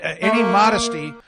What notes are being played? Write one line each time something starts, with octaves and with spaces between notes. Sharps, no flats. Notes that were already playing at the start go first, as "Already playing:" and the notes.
A3
A#3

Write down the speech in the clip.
any modesty